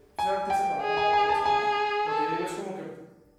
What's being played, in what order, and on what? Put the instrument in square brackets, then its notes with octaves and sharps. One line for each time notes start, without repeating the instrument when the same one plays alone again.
[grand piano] G#5
G5
[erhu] G#4
[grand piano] G#5
G#5
A5
[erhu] G#4 [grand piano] G#5
[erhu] A4